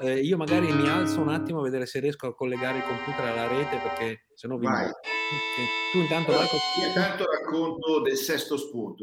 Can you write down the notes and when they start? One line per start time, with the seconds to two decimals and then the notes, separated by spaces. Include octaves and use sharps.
0.47 G#2
0.70 C#3
0.86 E5
2.54 E2 C3 C4 G5 A#5 C6
5.05 E4 A4
6.30 F#5 C6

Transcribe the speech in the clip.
Eh, io magari mi alzo un attimo a vedere se riesco a collegare il computer alla rete perché se no vi... Vai. Tu intanto allora, vai Io intanto racconto del sesto spunto.